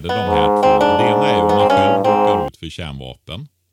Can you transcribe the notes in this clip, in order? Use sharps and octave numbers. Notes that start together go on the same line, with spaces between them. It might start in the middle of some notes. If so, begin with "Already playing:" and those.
B3
G#2
G#2 C4
D4
G#2
B3
C4
G2 C#4
G#2 C4